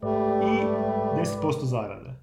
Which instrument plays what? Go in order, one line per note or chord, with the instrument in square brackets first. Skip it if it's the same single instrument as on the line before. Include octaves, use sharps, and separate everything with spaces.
[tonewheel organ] G#2 B4 D5 [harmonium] G3 A3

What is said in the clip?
i 10% zarade.